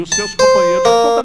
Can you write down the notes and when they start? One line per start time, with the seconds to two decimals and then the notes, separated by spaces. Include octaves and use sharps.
0.12 A5
0.39 C5
0.85 A#3